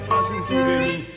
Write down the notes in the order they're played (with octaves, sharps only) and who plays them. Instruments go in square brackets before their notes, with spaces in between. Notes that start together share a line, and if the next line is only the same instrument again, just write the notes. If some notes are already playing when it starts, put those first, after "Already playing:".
[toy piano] C#6
[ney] C4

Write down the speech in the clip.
pra junto de mim.